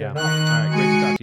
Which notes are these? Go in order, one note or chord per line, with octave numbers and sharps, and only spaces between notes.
D#3 F#6
G#3 F#4 G#5 C#7